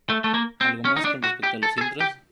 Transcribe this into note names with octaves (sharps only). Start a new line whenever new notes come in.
A3
A3
A#3
C4
C#4
D#4
D4
F#4
G4
A4
A4
G#4
G4